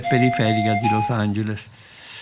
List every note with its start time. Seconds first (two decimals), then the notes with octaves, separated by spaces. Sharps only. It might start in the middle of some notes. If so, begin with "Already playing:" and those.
0.04 F5
0.43 F5
0.83 G#5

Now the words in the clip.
periferica di Los Angeles.